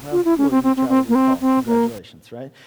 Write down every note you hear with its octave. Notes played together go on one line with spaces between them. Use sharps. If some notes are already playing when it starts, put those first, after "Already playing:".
F4
E4
C#4
C4
C4
C4
C4
A#3
C4
C4
A#3